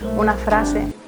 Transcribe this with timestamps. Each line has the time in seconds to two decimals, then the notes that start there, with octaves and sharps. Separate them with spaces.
0.01 B1 G#3 A3 A#4 C5
0.50 G1 G2 C3 D4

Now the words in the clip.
una frase